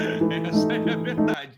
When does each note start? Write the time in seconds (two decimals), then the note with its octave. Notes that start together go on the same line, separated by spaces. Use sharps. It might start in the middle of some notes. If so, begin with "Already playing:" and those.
Already playing: E3 A3 D#4
0.21 E3
0.53 A3 D#4
0.85 E3
1.18 A3 D#4